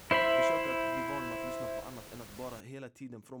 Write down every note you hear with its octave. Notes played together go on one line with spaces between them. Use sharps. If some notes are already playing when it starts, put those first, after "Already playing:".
E4 C5 E5 B5